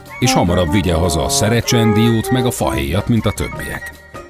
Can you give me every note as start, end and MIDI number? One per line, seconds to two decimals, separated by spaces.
0.22 0.40 60
0.47 0.61 56
0.66 0.78 62
0.81 1.54 49
1.68 2.09 68
2.21 2.48 67
2.60 2.79 64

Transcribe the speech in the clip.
és hamarabb vigye haza a szerecsendiót meg a fahéjat, mint a többiek.